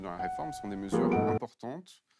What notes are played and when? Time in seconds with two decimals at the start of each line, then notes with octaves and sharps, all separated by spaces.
0.19 F#5
0.92 F3 G3 A#3 B3 G#4
1.12 G#2 A3 F#5 D7